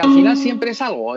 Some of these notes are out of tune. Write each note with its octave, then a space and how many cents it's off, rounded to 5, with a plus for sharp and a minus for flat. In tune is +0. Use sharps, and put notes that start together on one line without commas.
C#4 -20